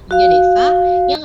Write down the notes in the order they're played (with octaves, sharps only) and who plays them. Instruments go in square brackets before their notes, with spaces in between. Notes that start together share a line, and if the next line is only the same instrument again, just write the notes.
[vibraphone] F#4 F5